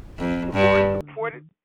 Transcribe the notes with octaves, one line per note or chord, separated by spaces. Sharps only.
F2
G2